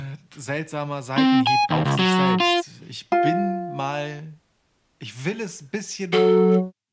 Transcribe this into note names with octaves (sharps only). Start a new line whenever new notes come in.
C4
G#5
D#2
C#2
F#3
F4
F4
F#3 A4